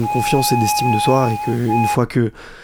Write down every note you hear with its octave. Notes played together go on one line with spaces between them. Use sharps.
G#5
G#5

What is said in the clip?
de confiance et d'estime de soi, et qu'une fois que